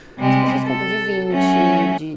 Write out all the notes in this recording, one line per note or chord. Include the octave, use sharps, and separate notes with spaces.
C3 G3 G#3
A4
F#3 A3 C#4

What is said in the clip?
pessoas compram de 20, de.